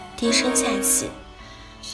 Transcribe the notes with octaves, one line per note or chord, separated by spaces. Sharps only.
C4 D#4 A#4 C#5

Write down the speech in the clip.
低声下气。